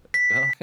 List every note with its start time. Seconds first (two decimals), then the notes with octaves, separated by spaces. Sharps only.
0.14 B6